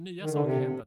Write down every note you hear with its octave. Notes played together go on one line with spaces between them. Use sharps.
D#3
D3
C3